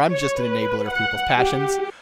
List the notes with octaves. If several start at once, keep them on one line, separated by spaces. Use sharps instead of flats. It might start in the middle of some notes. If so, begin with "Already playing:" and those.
C#5
B4
F#5
G4